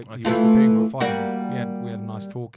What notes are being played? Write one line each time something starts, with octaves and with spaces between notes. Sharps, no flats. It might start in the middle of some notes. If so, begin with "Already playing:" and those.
E3 A3 F4
G3 A#3 F#4